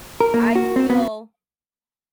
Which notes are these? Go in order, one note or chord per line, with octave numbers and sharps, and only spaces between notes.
A#4
A#3
F#4
C4
B3